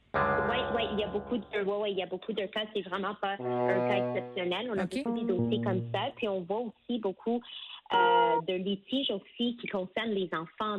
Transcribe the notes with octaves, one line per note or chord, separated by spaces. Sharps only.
C#2 F#2 D3 G3 G#3
B2
A#3
A#2
A#4